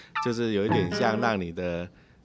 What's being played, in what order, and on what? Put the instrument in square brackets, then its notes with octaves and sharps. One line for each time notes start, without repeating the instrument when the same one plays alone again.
[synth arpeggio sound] A5 D6 E6
[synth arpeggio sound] G#2 E3 G#5 [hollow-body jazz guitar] C#3
[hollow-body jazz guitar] G3 G#3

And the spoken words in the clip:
就是有一点像让你的